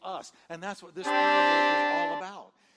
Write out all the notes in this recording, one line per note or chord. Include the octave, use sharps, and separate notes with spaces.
C4 D4 G4